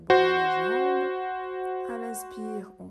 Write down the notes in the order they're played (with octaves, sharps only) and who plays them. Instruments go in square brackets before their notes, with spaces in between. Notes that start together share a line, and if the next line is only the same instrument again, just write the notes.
[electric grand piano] F#4 C5